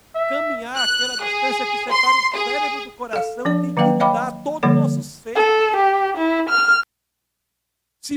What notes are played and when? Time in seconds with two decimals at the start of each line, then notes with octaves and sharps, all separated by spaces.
0.15 E5
0.76 F#6
1.23 G#4
1.90 C6
2.35 G#4
3.13 A4 F5
3.45 F3 D4 D5
3.77 D#3 F#3 A#3 B4 F5 G5
4.00 C#5 D#5 F5 G5 B5 D6
4.63 D3 F3 G3 A#3 A4 C#5
5.36 A4
5.76 G4
6.17 E4
6.49 F6